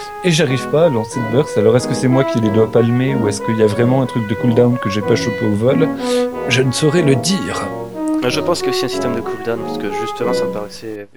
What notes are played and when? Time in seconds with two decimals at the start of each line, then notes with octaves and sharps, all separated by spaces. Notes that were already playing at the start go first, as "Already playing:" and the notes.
Already playing: G#4
0.46 E2 B2 G#3 B3 F#4
0.79 A#4
1.11 D#2 C#3 E3 B4
1.44 B4
1.76 D#2 D#3 G#3 B3 G#4
2.09 E4
2.41 D#2 C#3 F#3 A#3 E4
2.74 F#4
3.06 C#2 C#3 G#3 A#4
3.39 B4
3.71 G#2 E3 G#3 B3 C#5
4.04 B4
4.36 D#2 D#3 A#3
4.69 C#5
5.01 F#2 E3 B3 B4
5.66 E2 B2 F#3 A#3 C#4
5.99 B3
6.31 E2 B2 A#3 B3
6.64 C#4
6.96 D#2 C#3 E3 A#3
7.29 C#4
7.61 A#2 F#3 A#3
7.94 D#4
8.26 F#2 D#3 F#3 D#4
8.58 F#4
8.91 F#2 C#3 G#3 E4
9.23 F#4
9.56 G#2 D#3 F#3 A#3 G#4
9.89 G#4
10.21 C#2 B2 F#3 B4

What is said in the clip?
et j'arrive pas à lancer de burst. Alors est-ce que c'est moi qui les dois palmer ou est-ce qu'il y a vraiment un truc de cooldown que j'ai pas chopé au vol? Je ne saurais le dire. Je pense qu'il y a aussi un système de cooldown, parce que justement, ça me paraissait.